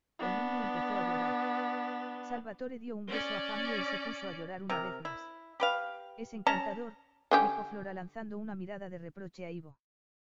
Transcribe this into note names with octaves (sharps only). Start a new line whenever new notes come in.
B3 D4
C#4 D5
C3 A#4
E4
G4 B4 F5
C#4 A5 A#5
D3 C#4 G4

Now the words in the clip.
el niño empezó a llorar. Salvatore dio un beso a Jamie y se puso a llorar una vez más. Es encantador, dijo Flora lanzando una mirada de reproche a Ivo.